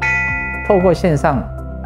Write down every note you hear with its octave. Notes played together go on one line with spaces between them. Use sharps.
A5 F6 A6 B6 C#7 D#7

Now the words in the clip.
透过线上，